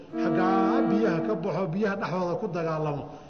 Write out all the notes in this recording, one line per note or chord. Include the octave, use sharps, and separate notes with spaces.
A#3 E4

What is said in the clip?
xaggaa biyaha ka baxo biyaha dhexdooda ku dagaalamo